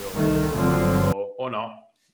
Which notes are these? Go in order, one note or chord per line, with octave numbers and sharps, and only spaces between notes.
C2 D#3 A3
G1 D3 F3 F#3 C4